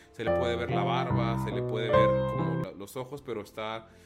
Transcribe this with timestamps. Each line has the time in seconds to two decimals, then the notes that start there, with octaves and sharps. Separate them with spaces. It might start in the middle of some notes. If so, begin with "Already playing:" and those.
0.27 F2 D5
0.68 C3 F3
1.10 C2
1.52 B2
1.89 D5
1.93 C2 C5
2.34 C3 E3